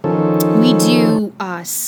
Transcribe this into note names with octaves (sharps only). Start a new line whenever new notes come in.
D#3 F3 C#4 A4